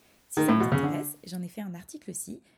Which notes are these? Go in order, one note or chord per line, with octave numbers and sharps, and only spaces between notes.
D#3
A2
B2
C#3
D3